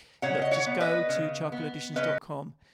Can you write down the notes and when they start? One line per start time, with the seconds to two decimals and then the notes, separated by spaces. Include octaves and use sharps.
0.22 C#3 C#5 F#5
0.42 D#5
0.51 C#5 F#5
0.66 B3
0.80 B4 D#5
1.09 C#3
1.52 B3
1.96 C#3 B4 D#5